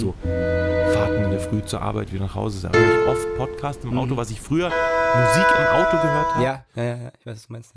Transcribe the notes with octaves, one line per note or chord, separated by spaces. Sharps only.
F2 D#4 B4
F4 A4
E4 B4